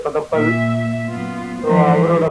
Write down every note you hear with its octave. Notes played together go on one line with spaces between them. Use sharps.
A#2 E5
F#2 B3 F4
G#2 E3 F3 G#3 C5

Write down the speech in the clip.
சொதப்பல். ஸோ அவரோட